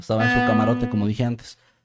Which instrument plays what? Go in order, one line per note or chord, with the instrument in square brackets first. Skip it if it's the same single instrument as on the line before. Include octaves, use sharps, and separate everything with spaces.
[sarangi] B3